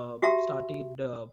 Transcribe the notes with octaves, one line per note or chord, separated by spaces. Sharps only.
F#4 G4 E5 A#5